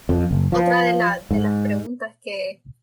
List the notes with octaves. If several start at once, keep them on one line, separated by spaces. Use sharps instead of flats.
F2
F#1
F3
G#2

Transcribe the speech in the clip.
Otra de, de las preguntas que,